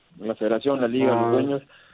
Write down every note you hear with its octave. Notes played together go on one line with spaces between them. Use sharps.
A#2